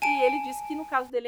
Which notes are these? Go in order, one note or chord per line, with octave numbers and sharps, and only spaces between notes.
G#5 A5 D7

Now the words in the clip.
e ele diz que no caso dele